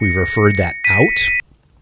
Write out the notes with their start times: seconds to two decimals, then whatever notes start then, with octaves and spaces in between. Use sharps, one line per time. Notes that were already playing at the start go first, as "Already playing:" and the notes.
Already playing: A#6 C#7
0.84 B6 D#7